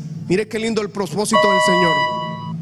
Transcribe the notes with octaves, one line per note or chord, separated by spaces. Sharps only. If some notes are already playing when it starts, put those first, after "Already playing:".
D#5 B5 C#6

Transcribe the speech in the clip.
mire qué lindo el propósito del Señor.